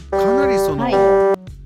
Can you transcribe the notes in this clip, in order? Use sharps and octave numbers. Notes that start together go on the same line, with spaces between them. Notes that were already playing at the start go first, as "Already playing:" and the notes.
G3
G3